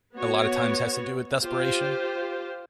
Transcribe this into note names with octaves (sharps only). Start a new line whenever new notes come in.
B3 F#4 C#5
F4 G4 C5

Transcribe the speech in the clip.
a lot of times has to do with desperation.